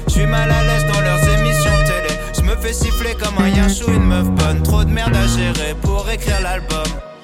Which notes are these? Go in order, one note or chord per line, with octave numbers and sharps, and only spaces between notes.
D3 D#5
G3
F#2
D#2
A#2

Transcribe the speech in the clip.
Je suis mal à l'aise dans leurs émissions télé. Je me fais siffler comme un yinchou, une meuf bonne. Trop de merde à gérer pour écrire l'album.